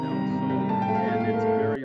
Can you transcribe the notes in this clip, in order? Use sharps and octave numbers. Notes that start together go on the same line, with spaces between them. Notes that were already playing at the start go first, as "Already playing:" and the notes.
Already playing: C3 D#3 A#5
G3
C3
G3
A2 A5
G5
A3
F5
A2 F5
F5
A3
A#4
A2